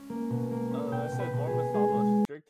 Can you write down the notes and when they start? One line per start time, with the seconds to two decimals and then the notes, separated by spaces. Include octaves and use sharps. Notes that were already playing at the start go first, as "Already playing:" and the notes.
Already playing: C#4
0.10 A#3
0.30 B2
0.51 A#3
0.71 C#4
0.91 B2 G5
1.12 B2
1.20 B4
1.33 B2
1.46 G#4
1.53 B2
1.74 G#3 G#4
1.95 B2